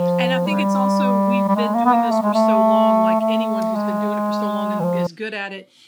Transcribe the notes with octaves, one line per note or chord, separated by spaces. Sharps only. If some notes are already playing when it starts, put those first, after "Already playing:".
Already playing: F3
G3
G3
G#3
A#3
B3
A#3
A3
G#3
A3
A3
G#3
E3
F3